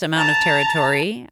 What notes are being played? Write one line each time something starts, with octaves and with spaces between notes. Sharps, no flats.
A5 A#5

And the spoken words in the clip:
amount of territory,